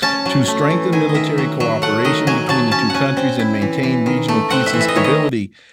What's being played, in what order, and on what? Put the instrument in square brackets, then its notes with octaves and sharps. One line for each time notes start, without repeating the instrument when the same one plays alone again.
[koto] C#4 A5
F#3
A3
E3
D#3 G#5
D#5
D#3 E5
F#3
F#3
A3 F#5
D#3 D#5
F#3 G#5
F#3 A5
C#4 A5
C#4 F#5 G#5
C4
E4
E3
E3
D#3
A3
C4 F#5
E5
E3
E5
D#5
D#3 C#5
D#5